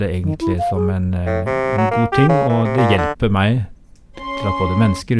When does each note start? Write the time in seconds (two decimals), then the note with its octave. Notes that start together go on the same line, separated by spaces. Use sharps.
0.23 D#3
0.40 E4
0.58 F5
0.75 G#4
1.26 A2
1.46 C3
1.78 F#3
1.91 A#3
2.12 G4
2.29 C#3
2.49 E3
2.64 C3
2.77 A#2
2.97 D3
4.19 C#4 C6